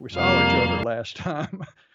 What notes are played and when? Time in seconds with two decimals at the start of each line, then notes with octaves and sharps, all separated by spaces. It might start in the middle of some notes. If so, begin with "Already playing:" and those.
0.15 F2 C3 G3 A#3 F5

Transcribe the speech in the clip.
we saw each other last time.